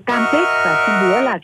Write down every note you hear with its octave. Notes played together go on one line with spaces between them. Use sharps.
F#4 A#4 D#5 E5 C#6 F6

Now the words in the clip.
cam kết và xin hứa là